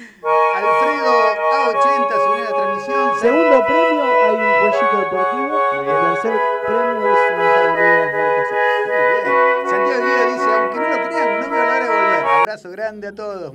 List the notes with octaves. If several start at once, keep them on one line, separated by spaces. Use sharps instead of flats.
A#4 D#5 G#5 C#6
A#4 D#5 G#5 C#6
A#4 D#5 G#5 C#6
A#4 D#5 G#5 C#6
G#4 C#5 G#5 C#6
G#4 C#5 G#5 C#6
G#4 C#5 G#5 C#6
G#4 C#5 G#5 C#6
B4 E5 B5
B4 E5 B5
B4 E5 B5
B4 E5 B5
G#4 C#5 F#5 C#6
G#4 C#5 F#5 C#6
G#4 C#5 F#5 C#6
G#4 C#5 F#5 C#6
G#4 B4 E5 B5
G#4 B4 E5 B5
G#4 B4 E5 B5
G#4 B4 E5 B5
G#4 B4 D#5
G#4 B4 D#5
G#4 B4 D#5
G#4 B4 D#5
C#4 F#4 B4 E5
C#4 F#4 B4 E5
C#4 F#4 B4 E5
C#4 F#4 B4 E5
E4 A#4 D#5
E4 A#4 D#5
E4 A#4 D#5
E4 A#4 D#5
A#4 C#5 G#5 C#6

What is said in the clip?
Alfredo A80 se unió a la transmisión. Segundo premio hay un cuellito deportivo. Muy bien. Y tercer premio es un par de medias marca Sox. Muy bien. Santiago Guido dice, aunque no lo crean, no veo la hora de volver. Abrazo grande a todos.